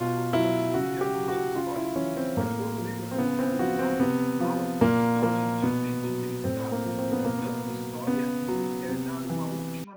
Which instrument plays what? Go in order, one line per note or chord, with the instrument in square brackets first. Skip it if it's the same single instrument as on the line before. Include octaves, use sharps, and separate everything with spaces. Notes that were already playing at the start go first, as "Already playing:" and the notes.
Already playing: [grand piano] B2 F4
F#3 E4
C#3 F#4
G4
F#3
F#4
C#3 F4
E4
E3 C#4
C4
A2 A#3
F3
C4
C#3 B3
C4
F3 F#4
C4
C3 B3
F3
A#2 A#3
F3 A#3
B2 B3
F#3
A2 C4
A#3
F3
C4
B3
B2 A#3
B3
F#3
C#3 B3
F#3
C3
E3